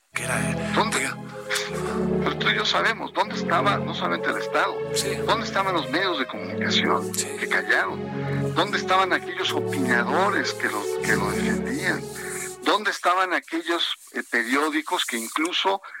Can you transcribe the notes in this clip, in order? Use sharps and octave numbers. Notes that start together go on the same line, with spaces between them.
E2 C3 E3 G#3 E5 G#5
G#5 C6
G#4 C5
D#2 D#3 F#3 A3 F#4 A4
G#4
F#2 C#3 F#3 A3 G#4 C5
A4 C#5
E2 C#3 E3 A3
C5 D#5
G#2 F#3 A3 A4 C#5
F#4 A4
G#4
F#4
F#2 C#3 G#3 G#4
F#4
F#4
A2 F#3 A3 F#4 A4
G#4 C5
F#4 A4
D#2 C#3 F#3 A3
G#4
F#4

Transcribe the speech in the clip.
Que era, ¿Dónde? Pero tú y yo sabemos, ¿dónde estaba no solamente el Estado? Sí. ¿Dónde estaban los medios de comunicación que callaron? ¿Dónde estaban aquellos opinadores que lo, que lo defendían? ¿Dónde estaban aquellos eh, periódicos que incluso